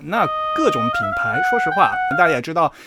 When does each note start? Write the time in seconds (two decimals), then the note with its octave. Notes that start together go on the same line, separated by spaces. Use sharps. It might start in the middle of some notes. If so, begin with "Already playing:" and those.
0.16 D#5
0.93 F5
1.03 E5
1.12 F5
1.33 F#5
1.72 G5
1.92 F#5
2.11 F5